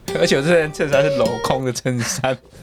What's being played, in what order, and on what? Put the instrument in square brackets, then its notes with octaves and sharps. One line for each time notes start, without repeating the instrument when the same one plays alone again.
[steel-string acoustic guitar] G4
C#5
A#4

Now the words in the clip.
而且我这件衬衫是镂空的衬衫，